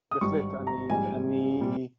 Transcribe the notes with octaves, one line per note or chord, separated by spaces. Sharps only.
D#6
G#1 G2 G3 C#6
A#5
A#1 G#2 G3 G#5
A#2 G3